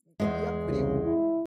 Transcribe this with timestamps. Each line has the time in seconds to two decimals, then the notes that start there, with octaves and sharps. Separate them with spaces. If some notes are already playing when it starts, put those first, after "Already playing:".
0.20 E2 G#2 G#3
0.67 C2 C#3
1.05 E4